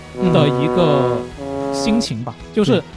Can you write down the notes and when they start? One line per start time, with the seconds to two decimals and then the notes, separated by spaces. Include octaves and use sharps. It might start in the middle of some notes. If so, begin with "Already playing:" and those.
0.16 B2
1.39 C#3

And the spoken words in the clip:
嗯的一个心情吧，就是